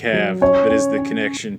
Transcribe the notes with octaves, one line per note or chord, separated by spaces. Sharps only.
F#3
C#4 C#5
C#4
C#4